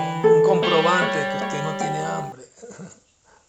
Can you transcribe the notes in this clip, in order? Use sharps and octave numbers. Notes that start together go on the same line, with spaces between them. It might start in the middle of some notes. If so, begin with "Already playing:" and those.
Already playing: E3 G5
A4
G3 C#5
C#5
C#5
G5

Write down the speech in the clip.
un comprobante de que usted no tiene hambre.